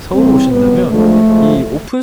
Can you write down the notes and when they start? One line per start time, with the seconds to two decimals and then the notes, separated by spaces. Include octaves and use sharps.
0.14 C#3 E3 G3 C4
0.51 B2 G3 B3
0.89 D3 F3 G#3 A3
1.26 A2 F3 G#3